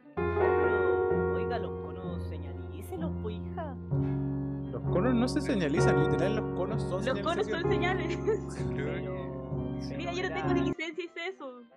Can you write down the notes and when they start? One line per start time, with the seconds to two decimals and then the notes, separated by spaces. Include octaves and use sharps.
0.17 F2 F3 F4 G#4
0.36 G#4
0.40 F#4 A#4
0.64 F#4 A#4
0.87 F#4 A#4
1.00 G#4
1.10 F2 F3 F#4 A#4
2.04 F2 F3
2.97 F2 F3
3.91 C#2 C#3 F#3
4.84 C#2 C#3 F#3
5.77 C#2 C#3 F#3 F#4 A#4
6.71 C#2 C#3 F#3
7.64 C#2 B2 F#3 F4 G#4
8.57 C#2 B2 F#3
9.51 C#2 B2 F#3
10.44 C#2 B2 F#3 C#4 F4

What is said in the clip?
No, pero oiga, los conos señalícelos, pues hija. Los conos no se señalizan, literal los conos son Los conos son señales. Pero, pero Mira, yo no era- tengo ni licencia y sé eso.